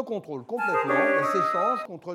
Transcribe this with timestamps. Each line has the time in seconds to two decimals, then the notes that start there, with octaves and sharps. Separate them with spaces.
0.56 G#5 A5 F6
0.73 G#4 A#4 C5 D#6
0.87 C#4 D4 G4 C#5
1.23 D#5 D#6 E6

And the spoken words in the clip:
contrôle complètement et s'échange contre